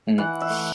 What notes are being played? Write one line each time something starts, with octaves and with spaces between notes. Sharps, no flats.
E3 F#5
E5
A3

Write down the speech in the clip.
うん、